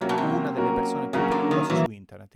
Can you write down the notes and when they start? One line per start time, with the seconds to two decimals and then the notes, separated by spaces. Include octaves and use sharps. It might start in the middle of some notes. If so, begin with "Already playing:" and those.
0.01 C3 F#3 A#3 C#4 F#4 A#4
0.09 B2
0.18 C3
0.57 F#3 A#3 C#4 F#4 A#4
1.13 C#3 F#3 A#3 C#4 F#4 A#4
1.32 D3
1.51 D#3
1.70 E3 F#3 A#3